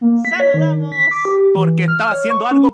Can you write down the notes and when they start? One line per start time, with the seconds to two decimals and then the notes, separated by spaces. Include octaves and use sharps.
0.01 A#3
0.25 B6
0.40 C#5
0.54 D#3
0.92 B6
1.11 D6
1.25 G4
1.56 E3
1.88 F6
2.12 C#5
2.30 C#6
2.51 C#4